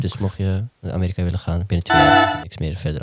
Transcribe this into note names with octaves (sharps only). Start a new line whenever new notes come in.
G2 E4 F#5 A5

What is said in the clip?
Dus mocht je naar Amerika willen gaan, binnen twee jaar hoef je niks meer verder